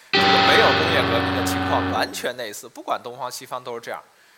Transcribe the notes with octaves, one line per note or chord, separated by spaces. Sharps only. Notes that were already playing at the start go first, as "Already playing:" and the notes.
F#2 G4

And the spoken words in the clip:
这个没有工业革命的情况完全类似。不管东方西方都是这样。